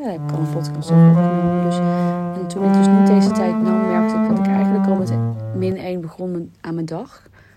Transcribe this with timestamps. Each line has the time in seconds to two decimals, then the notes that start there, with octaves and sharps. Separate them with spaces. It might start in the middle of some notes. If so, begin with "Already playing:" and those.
0.16 D3
0.85 E3
1.20 F3
2.60 G3
3.29 A3
3.64 A3
4.34 G3
5.03 A#2
5.38 A2